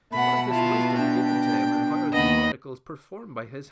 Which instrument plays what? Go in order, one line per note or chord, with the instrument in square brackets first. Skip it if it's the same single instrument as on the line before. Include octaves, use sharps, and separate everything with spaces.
[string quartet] B2 [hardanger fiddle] A3 F#5 [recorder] B5
[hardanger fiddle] E4 F4 [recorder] A5
[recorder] D4 [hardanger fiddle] G5
[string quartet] D#2 D#5 [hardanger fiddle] B3 B5